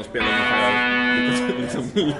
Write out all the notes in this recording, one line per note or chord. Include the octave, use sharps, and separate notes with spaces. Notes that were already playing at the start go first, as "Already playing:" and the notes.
B3 F#4